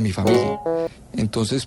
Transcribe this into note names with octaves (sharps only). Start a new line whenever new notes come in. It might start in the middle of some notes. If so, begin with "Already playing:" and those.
A2 F#3
B2 G#3
C#3
E3